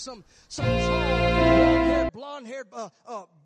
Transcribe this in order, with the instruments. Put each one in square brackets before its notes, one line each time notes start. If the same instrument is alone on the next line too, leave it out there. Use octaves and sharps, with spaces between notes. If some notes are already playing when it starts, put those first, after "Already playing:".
[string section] A#1 F4 C5
[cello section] C4 E4